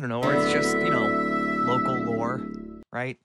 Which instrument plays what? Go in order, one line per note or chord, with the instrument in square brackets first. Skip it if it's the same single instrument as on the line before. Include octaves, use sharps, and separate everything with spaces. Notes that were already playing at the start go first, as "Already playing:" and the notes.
[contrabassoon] D1 [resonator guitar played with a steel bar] D3 B3 [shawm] E5